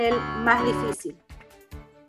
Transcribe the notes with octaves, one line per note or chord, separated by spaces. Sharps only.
D2 C#6
B5
D3 F#3 C#6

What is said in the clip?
él, más difícil.